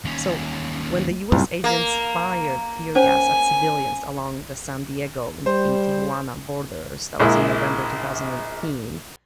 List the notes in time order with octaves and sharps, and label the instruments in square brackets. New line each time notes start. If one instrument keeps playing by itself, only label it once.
[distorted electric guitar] D#2 C#4
[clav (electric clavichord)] C2 [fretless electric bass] F#2 A#2
[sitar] A#3
[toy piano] C#4 C5 C#5 [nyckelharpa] G#5
[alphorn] G3 [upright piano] C5
[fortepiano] A#1 G#3 A#3 E4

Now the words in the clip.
so when the U.S. agents fired tear gas at civilians along the San Diego in, in Tijuana borders, that was in November 2018.